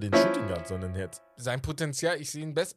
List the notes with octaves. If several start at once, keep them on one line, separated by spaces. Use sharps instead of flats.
F3 C#4 E4 C#5 E5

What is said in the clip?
den Shooting Guards, sondern jetzt. Sein Potenzial, ich sehe ihn besser,